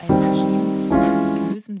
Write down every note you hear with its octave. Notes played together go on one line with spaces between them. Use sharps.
D#3 G3 C4
E3 G#3 C#4 F4